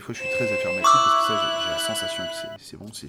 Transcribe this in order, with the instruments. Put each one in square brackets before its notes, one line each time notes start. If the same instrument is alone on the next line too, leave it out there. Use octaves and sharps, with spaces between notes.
[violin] C5 E7
[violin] E4 F#6 [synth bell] C#6 D6 E6